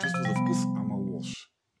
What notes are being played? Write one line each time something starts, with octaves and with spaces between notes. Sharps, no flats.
F3
C3
G3
B3
G3